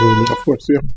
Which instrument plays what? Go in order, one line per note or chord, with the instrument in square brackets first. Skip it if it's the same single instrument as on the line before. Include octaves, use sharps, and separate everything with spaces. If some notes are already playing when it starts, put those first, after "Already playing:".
Already playing: [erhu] B4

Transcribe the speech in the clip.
Really, of course, yeah.